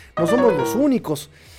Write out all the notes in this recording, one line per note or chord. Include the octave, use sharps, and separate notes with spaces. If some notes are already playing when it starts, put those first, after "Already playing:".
A2 D#5
D5
F#3 C#5
B4
A2 A#4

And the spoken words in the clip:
No somos los únicos.